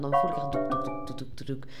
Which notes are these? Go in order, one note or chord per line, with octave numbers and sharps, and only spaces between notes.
C#5 F5 F#5 B5 C#6
A4
D4 G4 B4 C#5 E5
C#4 C5 D6
G#5